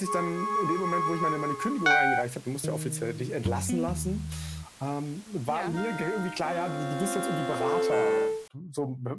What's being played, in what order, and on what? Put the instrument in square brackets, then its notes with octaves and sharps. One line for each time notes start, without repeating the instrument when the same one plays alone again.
[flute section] G#4 C#6
[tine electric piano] F#5 G5
[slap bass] D#3
F#2
B3
D#2
[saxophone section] D#4 F5
C4 C#4 F4
[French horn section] A4
[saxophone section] A2 D3 G3